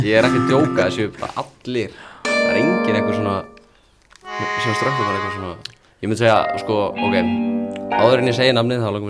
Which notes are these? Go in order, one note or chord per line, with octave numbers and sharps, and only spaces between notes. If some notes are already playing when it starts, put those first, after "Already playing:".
C3 F3
C#2 G#3 A#3 D5
G#3 F#4
G2 B3 D#5 F5
A#3 G4 G#5
F4 A#4 F#5 G#5 A#5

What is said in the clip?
ég er ekki að djóka þessu bara allir það er engin eitthvað svona sem, sem strökta mér eitthvað svona. Ég myndi segja sko ok áður en ég segi namnið þá langum